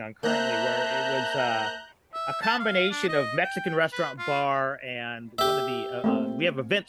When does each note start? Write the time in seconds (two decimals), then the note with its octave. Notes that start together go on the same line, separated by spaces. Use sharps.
0.23 A#3 C4 E5 A5 A#5 F#6 G6
2.14 E5
2.42 A5
2.60 F5
2.91 D4
3.08 D#5
3.43 G5
3.92 B4
4.19 F4
5.38 A#3 G4 E5
6.04 A3 A#3 C4